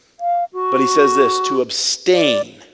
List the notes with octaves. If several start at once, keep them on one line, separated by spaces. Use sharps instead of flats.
F5
F#4
D5